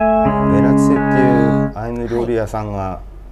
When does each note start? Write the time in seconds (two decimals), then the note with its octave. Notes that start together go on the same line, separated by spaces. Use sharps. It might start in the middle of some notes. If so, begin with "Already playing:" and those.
Already playing: A3 E5 G#5
0.25 C#3 G#3 C#4
0.96 C#3 G#3 C#4